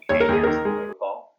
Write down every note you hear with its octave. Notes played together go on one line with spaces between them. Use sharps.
D#2 C#5
A#4
D#2 G#4
D#3 A#4
G#3